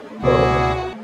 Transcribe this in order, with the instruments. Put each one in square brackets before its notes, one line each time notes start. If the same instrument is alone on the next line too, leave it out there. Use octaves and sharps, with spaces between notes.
[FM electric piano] C#2 B2 [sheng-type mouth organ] E4 G#4 D5 [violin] F#4 F#5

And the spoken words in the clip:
э,